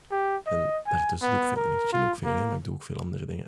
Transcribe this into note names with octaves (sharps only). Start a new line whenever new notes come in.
G4
D#5
G#5
B3
A#4
F4
A#3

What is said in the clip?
En daartussen doe ik veel. En ik chill ook veel, hè, maar ik doe ook veel andere dingen.